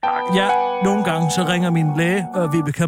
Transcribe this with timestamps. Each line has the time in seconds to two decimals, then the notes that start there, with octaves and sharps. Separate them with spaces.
0.03 B3 G5 A5
0.49 G3 F#5 G#5
0.96 G3
1.42 A#2
1.89 F#3
2.34 D4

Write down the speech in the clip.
Ja, nogle gange så ringer min læge, øh, Vibeke